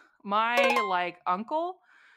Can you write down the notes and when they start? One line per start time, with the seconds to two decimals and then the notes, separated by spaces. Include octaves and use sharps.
0.57 C#5
0.64 C5
0.70 G#5
0.76 C6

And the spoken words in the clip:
my like uncle